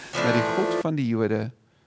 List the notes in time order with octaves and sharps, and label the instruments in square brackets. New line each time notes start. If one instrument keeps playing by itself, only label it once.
[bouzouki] E3 F3 A3 D4